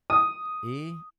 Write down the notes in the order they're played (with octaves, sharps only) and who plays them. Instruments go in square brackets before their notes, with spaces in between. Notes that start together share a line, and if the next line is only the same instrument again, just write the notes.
[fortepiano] D#6